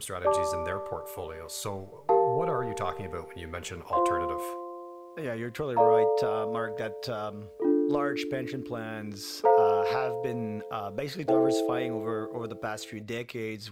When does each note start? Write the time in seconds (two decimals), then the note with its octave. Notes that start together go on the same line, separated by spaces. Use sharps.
0.25 G4 D5 A5 D6
2.09 G4 A#4 F5 A5
3.93 F4 C5 F5 C6
5.77 A4 D5 F5 A#5
7.60 D4 F4 A4
9.44 A4 C5 F5 A#5
11.28 E4 A4 C5 E5 G5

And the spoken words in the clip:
strategies in their portfolios. So, what are you talking about when you mention alternative? Yeah, you're totally right, uh, Mark. That um, large pension plans uh, have been uh, basically diversifying over over the past few decades,